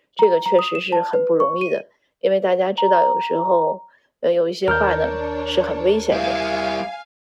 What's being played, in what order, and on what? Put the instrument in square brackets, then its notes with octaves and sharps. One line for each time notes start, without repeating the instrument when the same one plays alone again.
[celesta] A#5
A#5
D#6
E7
A5
B4
C#6
D#7
[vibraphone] A#5
[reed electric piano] D#2 F6 G6 [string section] D4 C#5 [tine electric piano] A#4
[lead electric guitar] G3 E4 [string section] F5 G#5